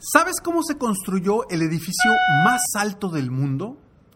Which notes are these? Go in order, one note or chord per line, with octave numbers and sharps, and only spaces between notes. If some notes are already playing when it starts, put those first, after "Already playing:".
F#5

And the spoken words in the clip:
¿Sabes cómo se construyó el edificio más alto del mundo?